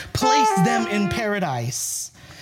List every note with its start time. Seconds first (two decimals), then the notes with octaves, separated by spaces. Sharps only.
0.21 A4
0.50 G4
0.79 F4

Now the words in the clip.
placed them in paradise.